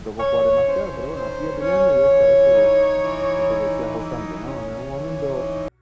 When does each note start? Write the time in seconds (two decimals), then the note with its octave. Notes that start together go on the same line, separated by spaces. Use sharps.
0.19 E3 C#5
0.66 C#4 C5
1.13 D#3 C5
1.61 C#4 C#5
2.09 E3
2.56 D#4
3.03 E3
3.50 D#4
3.98 E3
4.45 C#4
4.92 E3 C#5
5.39 D#4